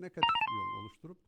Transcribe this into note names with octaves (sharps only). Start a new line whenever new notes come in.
A#5
E6
A#5
A5
C6